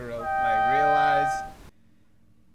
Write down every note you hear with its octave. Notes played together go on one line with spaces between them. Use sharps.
D#5 G5